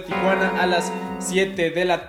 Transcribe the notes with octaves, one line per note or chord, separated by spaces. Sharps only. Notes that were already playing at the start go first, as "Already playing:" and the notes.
F#3 G3 B3 C4 F4 A4 A#5